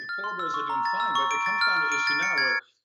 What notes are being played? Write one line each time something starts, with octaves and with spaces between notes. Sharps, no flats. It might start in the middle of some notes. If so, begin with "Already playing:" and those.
Already playing: A6
F6
C6
E6
C#6
A#5
A6
E6
C#6
D7
A6
F6
F6
D7
A6
C#7
G#6